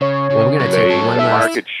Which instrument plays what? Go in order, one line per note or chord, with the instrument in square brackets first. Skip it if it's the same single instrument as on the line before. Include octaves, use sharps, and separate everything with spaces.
[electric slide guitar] C#3 [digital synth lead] C#5
[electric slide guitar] C#3
F#3
A4
[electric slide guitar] E4 [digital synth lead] E5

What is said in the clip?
You well, know, we're going to take one the last. market